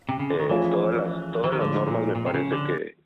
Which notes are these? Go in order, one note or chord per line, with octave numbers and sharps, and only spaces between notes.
C3
C#3
D3
D#3
E3 F3 A3 C#4 F4 G#4
E3
D#3
A2 D3 F3 G#3
A#2
A#2
C3
C#3
D3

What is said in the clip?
Eh, todas las todas las normas me parece que,